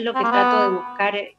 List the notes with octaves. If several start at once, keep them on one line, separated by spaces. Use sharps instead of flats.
C4
A#3
B3